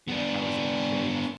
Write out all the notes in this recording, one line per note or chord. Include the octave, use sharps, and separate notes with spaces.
B3 D4